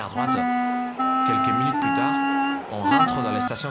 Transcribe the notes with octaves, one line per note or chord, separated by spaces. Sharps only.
B3
C4
B3
C4
D4
C#4
D4
C#4
C4
B3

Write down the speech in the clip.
à droite, quelques minutes plus tard, on rentre dans la station